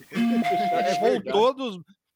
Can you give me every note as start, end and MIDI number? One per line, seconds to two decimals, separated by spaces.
0.16 0.41 58
0.44 1.05 77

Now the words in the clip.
É Ele voltou dos,